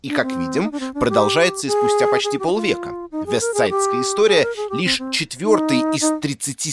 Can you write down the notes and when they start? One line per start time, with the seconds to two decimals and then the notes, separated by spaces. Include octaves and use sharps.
0.08 D4
0.22 C4
0.63 D#4
0.72 D4
0.80 C4
0.94 D4
1.08 G4
1.66 G#4
2.24 G#4
2.39 G4
2.47 D#4
2.53 F4
3.12 D#4
3.26 G#4
3.40 A#4
3.54 G#4
3.70 G4
4.27 G#4
4.42 A#4
4.56 G#4
4.70 G4
4.84 C4
4.98 C4
5.43 D#4
6.01 D#4